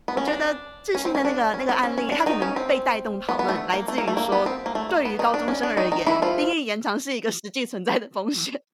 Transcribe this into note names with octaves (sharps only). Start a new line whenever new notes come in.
B3
C#4
D4
C#4
C4
C#4
D4
C#4
C4
C#4
C#4
D4
D#3 D#4
C#4
C4
B3
B3
A3
A#3
A3
A#3
A3
A#3
B3
C4
A#3
A3
A#3
B3
D#3 D#4
D4
C#4
D4
D#3 D#4
D#3 D#4
E3 E4
F3 F4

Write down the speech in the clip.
我觉得智信的那个那个案例，它可能被带动讨论，来自于说，对于高中生而言，兵役延长是一个实际存在的风险。